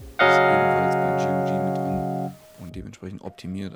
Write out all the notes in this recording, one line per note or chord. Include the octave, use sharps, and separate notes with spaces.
C#3 F#3 C#4 D#5 F5 F#5